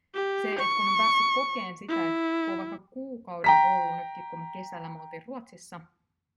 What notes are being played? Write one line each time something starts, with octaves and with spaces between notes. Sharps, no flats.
G4
C#6
E4
G5 A#5 B6